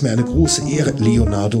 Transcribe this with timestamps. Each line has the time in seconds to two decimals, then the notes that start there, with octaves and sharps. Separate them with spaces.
0.18 B3
0.33 D#2
0.45 F4
0.61 D3
0.73 E3
0.88 C#3
1.02 G#3
1.15 D2
1.27 D#4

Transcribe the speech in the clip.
mir eine große Ehre. Leonardo